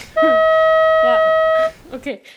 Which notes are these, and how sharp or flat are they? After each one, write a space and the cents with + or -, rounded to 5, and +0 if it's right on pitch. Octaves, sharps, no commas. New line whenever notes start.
D#5 +45